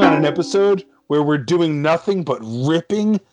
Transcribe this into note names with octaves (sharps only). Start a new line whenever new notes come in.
C#4 D#4 F4 B4 D#5 G5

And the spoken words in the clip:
on an episode where we're doing nothing but ripping